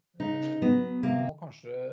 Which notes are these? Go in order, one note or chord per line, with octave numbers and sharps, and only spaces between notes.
C#3 D#4
F#3 B3
C3 A#3